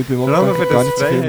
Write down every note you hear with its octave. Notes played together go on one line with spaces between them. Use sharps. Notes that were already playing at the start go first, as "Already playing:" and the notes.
B4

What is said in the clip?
Ich bin momentan gar nicht so viel Freiheit.